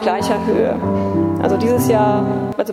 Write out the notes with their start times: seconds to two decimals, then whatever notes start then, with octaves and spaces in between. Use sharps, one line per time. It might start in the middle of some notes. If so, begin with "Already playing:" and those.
Already playing: A3 G4
0.20 F2
0.51 A3
0.82 G2
1.14 E3
1.45 B3
1.77 C3
2.08 G3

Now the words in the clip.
gleicher Höhe. Also dieses Jahr, also